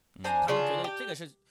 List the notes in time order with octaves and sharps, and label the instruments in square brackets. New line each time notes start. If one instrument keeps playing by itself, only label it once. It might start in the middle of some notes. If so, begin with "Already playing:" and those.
[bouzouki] D4 C5 G#5 A#5
C#3 D4 F4
G4